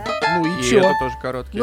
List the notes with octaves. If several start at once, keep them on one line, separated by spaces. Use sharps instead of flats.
D#5 E5
E5 F5 G#5 A5
D5
A5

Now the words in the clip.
да? Ну и, И чё? это тоже короткие.